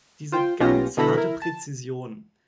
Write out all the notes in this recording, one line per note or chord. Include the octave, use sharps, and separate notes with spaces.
F4 C5 G5
B1 B2 C#4 F4 G4 A#6
B2 D3 E3 A4 B5 A#6
E4 A#4
A5